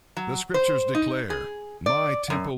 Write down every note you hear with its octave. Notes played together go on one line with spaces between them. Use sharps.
F#3
C5
D#4
G#4
D5
F#2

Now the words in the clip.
The scriptures declare, My temple